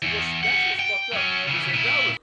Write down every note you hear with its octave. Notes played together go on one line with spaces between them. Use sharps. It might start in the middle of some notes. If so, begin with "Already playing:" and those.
E2
G4 F#5
G5
F#3 C#4
C#3 E3
A#2 E4